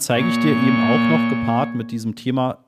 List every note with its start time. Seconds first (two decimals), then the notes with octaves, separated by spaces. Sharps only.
0.13 A#2 C#5